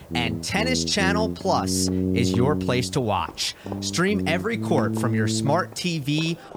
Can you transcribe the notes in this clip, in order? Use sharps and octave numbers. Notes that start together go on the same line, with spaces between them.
E2
E2
F2
F#2
G2
F#2
A2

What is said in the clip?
and Tennis Channel Plus is your place to watch. Stream every court from your smart TV